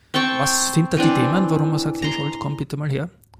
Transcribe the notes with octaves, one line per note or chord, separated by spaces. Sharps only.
C4 G5 A5 C#6
E3 C4 D4
A#5 C6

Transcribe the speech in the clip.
Was sind da die Themen, warum man sagt, hey Scholt, komm bitte mal her?